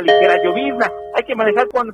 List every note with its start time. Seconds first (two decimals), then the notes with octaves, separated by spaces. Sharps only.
0.08 G#4 D#5 F5 A#6 G7
1.47 G#4